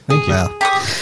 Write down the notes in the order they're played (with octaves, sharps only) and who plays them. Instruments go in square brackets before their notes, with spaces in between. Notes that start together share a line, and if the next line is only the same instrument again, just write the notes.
[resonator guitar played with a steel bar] G#4
[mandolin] G4 C#6 D#6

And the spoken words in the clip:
Thank you. Well, uh,